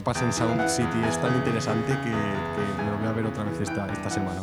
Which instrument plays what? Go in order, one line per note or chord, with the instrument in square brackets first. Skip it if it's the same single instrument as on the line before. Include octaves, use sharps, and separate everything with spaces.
[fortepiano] E2 G5
E3
F5
E3 F#5
E2
E2 G#5
C#3
C#3
C#3
C#3
E2
E2
C#3
E2 G#5
E3
C#3
E3
E3 G5
G2
E3 F#5